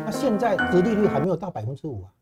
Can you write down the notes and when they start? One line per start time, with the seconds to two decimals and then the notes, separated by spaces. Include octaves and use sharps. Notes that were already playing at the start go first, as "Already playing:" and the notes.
Already playing: D#3 A3
0.14 C4
0.59 E2 F#6
1.03 A3